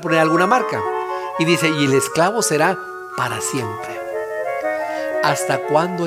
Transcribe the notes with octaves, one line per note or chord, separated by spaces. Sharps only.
C5 C#6 F6
D#4
A4 C6 D#6
A#5 C#6
F#4
A5 C6
C#5 A5 C6
A5 C6
C#5 A#5 C#6
C6 D#6
A#4 C#6 F6
D#6 F#6
A#4
C#6 F6
C#5 D#6 F#6
A4
F#4
F#4
F#4 C#6 F6
C6 D#6
A4
C6 D#6
F4 A#5 C#6
D#5 F#5
F4
C#5 F5
C#5
A4 D#5
D#5
C5
C#5 F5
D#4 D#5 F#5
F5 A5
D#4
C#5
F#4 D#5
C#5 F5
F#4 C#5
C#5 F5
A4 F5 A5
F5 A5
A4